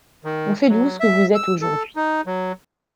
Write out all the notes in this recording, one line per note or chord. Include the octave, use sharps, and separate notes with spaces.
D#3
F#3
E5
E6
A4
D#4
F#3